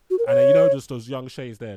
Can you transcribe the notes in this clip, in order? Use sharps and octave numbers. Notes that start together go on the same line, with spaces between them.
F#4
A#4
C#5